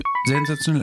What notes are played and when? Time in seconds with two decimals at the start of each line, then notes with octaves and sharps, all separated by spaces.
0.05 C#6
0.15 B5
0.25 C#7
0.35 B5
0.44 A6